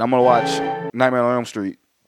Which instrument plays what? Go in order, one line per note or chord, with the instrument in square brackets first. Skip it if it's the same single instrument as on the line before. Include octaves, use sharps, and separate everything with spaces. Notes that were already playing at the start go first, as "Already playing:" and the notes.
[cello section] C#3 E3 A4 [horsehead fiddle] G5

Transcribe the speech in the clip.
I'm gonna watch Nightmare on Elm Street